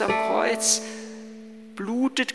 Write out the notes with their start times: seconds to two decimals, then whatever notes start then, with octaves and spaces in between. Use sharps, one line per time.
0.08 A3 D5